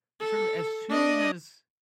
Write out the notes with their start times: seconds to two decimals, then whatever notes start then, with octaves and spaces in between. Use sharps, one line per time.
0.20 A4
0.90 D4 D#5